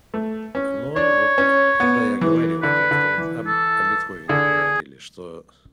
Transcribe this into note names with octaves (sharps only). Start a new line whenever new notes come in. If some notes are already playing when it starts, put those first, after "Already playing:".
A3
C#4
D4 C#5
C#4
B3
E3
D3 B4
D3
E3
A4
D3 G#4